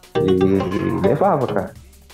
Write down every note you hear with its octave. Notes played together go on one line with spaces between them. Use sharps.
D#3 G4
F#4
G4
C4
G3
G#2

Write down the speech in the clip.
e, e levava, cara.